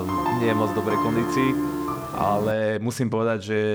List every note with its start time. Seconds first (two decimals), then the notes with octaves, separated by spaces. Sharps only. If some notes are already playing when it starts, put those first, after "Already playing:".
Already playing: G2
0.09 C6
0.18 F3
0.26 A5
0.42 G2
0.67 F3
0.90 D2 C6
1.15 D3 F3
1.40 D2
1.64 D3 F3
1.88 C2 D6
2.13 C3 D#3 G3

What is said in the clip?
nie je moc dobrej kondícii, ale musím povedať, že